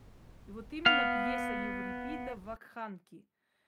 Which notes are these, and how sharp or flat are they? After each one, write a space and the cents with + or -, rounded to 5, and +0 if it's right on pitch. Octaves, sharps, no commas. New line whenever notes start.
B3 +0 F5 +0